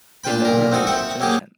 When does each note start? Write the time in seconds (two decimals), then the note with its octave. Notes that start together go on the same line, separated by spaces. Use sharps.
0.24 A#2 D4 F4 B4 G5 B5
0.45 B1 A#2 A#4
0.72 C4 D#4 F#4 A4
0.87 E5 F#5 G5 C#6
1.20 F#3 A#3 G4 G#4